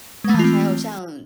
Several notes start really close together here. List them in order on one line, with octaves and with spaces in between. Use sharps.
G#3 A3 E3 F4 C4